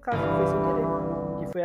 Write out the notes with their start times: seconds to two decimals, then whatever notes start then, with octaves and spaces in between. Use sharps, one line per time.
0.11 G1 C2 E3 F5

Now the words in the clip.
caso, que foi sem querer. Que foi